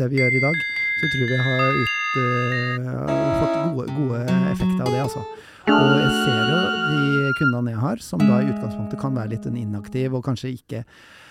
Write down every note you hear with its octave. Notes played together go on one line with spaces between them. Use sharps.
C7
G#6
C7
G#6
A6
D#6
F7
A#6
C#4 D#4 E4
C3
F#3
F#3
G#4
A4
A3 D4 F#4 G#4 F6 F#6
G#3 E5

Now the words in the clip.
det vi gjør i dag, så tror jeg vi har ut uh, fått gode, gode, effekter av det, altså. Og jeg ser jo de kundene jeg har, som da i utgangspunktet kan være litt inaktive og kanskje ikke